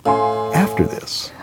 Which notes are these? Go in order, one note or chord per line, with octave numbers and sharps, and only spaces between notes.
A2 F5 G#5 C6